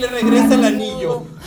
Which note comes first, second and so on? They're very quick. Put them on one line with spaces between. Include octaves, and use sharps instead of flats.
A3 C4 C#4